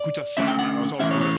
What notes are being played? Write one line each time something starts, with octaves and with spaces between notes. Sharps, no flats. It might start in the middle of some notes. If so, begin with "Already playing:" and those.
Already playing: D5
D3 A3 C#4 E5
G5
F#5
A2 E3 A3 C#4 E5
C#5
C#5